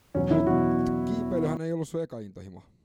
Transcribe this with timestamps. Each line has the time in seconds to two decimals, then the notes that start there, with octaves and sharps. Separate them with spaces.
0.14 E2 B2 F#3 C#4
0.31 E4
0.47 E2 B2 F#3 F#4